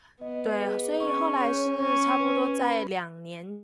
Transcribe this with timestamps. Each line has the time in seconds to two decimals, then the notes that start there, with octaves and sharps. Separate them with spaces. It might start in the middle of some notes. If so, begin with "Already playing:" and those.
0.21 B3 D#5
0.61 G#4
1.00 C#4 C#6
1.41 C#5
1.80 C#4 C#6
2.20 B4
2.61 B5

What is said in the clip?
对，所以后来是差不多在两年